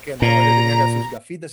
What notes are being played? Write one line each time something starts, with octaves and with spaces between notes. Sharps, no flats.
A#2 A#5